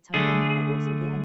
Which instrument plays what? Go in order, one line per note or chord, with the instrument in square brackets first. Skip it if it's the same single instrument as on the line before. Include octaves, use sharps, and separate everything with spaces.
[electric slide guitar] D3 A3 G#4